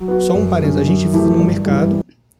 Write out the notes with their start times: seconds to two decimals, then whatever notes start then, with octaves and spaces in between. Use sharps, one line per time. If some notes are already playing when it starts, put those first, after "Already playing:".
Already playing: F#3
0.08 B3 F#4
0.34 F#2
0.61 D3 G3 C#4
0.88 F#2
1.13 E3 A3 E4 G4
1.39 G2
1.66 E3 G3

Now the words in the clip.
Só um parênteses, a gente vive num mercado